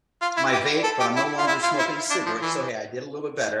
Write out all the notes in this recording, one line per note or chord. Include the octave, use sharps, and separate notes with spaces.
F4
E4
G4
A4
G4
E4
F4
E4
F4
E4
D4
F3
E3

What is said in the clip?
my vape, but I'm no longer smoking a cigarette. So hey, I did a little bit better.